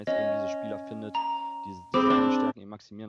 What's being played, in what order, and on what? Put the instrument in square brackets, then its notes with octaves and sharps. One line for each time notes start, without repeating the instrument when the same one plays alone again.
[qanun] C#4 [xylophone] D#5
[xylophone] A#5
[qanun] C4 [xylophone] G#4 B5 D6
[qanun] D4